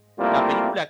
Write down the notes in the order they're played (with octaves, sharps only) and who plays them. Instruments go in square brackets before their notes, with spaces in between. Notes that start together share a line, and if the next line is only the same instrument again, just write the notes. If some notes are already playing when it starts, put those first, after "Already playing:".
[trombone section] G3 A3 A#3 C4 E4 F4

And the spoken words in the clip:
la película